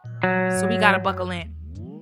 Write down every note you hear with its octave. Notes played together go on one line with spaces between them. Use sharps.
F#3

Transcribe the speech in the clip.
So we gotta buckle in.